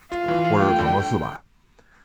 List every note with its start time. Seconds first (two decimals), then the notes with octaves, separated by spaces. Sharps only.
0.12 F4 F5
0.28 E3
0.45 F4
0.61 A3 G5
0.79 D3